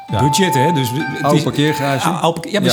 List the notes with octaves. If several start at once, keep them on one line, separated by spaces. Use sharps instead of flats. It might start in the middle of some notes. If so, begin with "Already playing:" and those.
Already playing: G5
D4
A4
A4
B3
B3
B3
B3 G5
B3 F#5
B3
B3
A4
C4
C4
G4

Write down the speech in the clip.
Ja. Budget, hè? Dus het oude parkeergarage. Ja, oude, ja we ja.